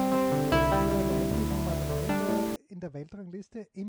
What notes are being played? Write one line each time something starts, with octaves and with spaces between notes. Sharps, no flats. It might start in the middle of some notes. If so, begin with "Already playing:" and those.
Already playing: G3 C4
C4
D3
C2 E4
G3
G3
C3
D2
D3
D2
D3
G3 D4
A2